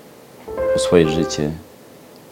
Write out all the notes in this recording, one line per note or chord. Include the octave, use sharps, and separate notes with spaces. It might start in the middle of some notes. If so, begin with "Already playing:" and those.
A4
C5
G4